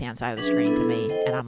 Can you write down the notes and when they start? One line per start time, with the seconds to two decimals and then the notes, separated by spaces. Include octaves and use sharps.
0.37 F#3 C#4 D4 G#4 B4 E5
0.65 B3 E4 A4
0.84 A4
1.09 A4 C5 D#5 F#5 G5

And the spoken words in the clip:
hand side of the screen to me and i'm